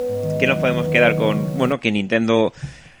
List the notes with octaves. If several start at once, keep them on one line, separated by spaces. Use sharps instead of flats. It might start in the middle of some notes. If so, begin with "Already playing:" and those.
Already playing: B3 C#4
G#2
D#3
F#3
E2
E2 B3
D#3
F#3
C#3 C#4
F#3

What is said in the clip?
¿qué nos podemos quedar con...? Bueno, que Nintendo...